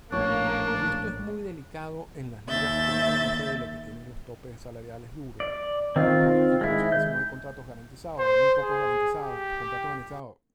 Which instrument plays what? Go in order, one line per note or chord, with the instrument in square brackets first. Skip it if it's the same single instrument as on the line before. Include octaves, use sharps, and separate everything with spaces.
[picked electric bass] A#1 A2 [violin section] A#3 [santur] C#4 [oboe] D4
[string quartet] D#2 E5 G6 A6
[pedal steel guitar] D5
[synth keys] D#3 [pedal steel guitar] C4 F4
[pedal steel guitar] G#3 E4
G6
[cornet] C5
G#4
G4